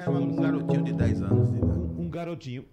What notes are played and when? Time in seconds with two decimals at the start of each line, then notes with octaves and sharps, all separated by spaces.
0.07 C#3 E3
0.38 C#3 E3
0.69 C#3 E3
1.00 F#2 A2
1.31 G#2 B2
1.62 E2 G#2